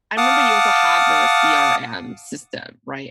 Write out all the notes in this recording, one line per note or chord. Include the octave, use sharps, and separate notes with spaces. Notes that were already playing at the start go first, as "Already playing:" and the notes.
F5 F#5 A5 D6 D#6 F6